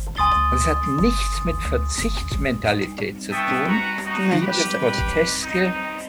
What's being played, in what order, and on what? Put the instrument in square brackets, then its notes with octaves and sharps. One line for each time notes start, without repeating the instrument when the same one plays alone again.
[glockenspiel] G#5 C6 D#6 A6 G7
[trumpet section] B3 E5 G5 A5 C#6 D#6
F#4 B4 A#5 C#6
D#4 F#4
G4 B4
D#4